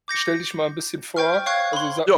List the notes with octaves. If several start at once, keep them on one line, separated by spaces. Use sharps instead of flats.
D6 G6 A#6 C#7
C5 G5 C#6 F6
C#5 F5 C#6 F#6 G#6
B5 C6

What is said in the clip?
Stell dich mal ein bisschen vor. Also sag Ja.